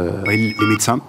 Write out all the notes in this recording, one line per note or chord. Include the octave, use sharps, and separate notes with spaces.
C#7
D6 F6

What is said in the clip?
oui, les médecins.